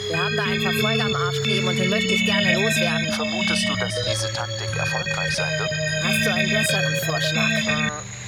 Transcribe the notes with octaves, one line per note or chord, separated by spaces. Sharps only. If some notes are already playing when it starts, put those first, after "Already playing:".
Already playing: G#4
D#3
A3
C#3 A4
C#3
A3
F#3
A3
D#5
D#3
E5
A3 D#5
E5
A3 D#5
F#3
A2
B4
A2 C#5
A2
D#3
D#3
C#5
D#3 D#5
D#3
A3
D#3
D#3 C#5
D#3 E5
D#5
C#5
D#5
A3 E5
D#5
D#3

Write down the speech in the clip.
Wir haben da einen Verfolger am Arsch kleben und den möchte ich gerne loswerden. Vermutest du, dass diese Taktik erfolgreich sein wird? Hast du einen besseren Vorschlag? Hm,